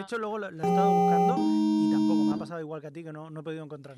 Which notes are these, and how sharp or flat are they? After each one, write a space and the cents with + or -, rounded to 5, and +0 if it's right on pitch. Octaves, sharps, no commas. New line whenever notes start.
F3 +40 G#4 -30 G5 -5
A3 -45 D#4 +10